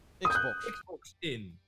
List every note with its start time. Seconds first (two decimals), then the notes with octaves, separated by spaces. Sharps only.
0.25 D#6
0.30 G6
0.35 F#6